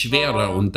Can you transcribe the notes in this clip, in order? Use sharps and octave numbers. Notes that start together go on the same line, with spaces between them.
G3
G3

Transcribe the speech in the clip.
schwerer. Und